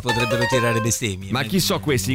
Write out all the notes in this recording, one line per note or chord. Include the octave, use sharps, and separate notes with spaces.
A5
D#5
C#5
A#5
C5